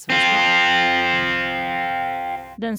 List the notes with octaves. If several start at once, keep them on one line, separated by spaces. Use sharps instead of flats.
C4 F4